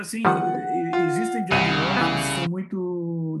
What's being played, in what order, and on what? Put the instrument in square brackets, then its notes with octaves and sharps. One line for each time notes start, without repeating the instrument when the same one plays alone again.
[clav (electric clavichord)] D#3 F3 G3 [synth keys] F#5
[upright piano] F4
[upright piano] C2 D#7 [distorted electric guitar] C#3
[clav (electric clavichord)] E3 B3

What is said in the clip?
assim, existem diagnósticos que são muito